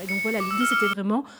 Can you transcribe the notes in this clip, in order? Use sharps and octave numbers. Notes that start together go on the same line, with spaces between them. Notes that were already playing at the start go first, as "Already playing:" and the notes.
C#7
D6
E6
F6
F6